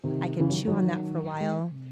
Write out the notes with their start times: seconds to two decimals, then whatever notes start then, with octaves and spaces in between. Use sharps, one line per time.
0.04 C3 D#3
0.40 C#3 E3
0.50 D#3 F#3
0.67 D#3 F#3
1.41 G#3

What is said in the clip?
I can chew on that for a while,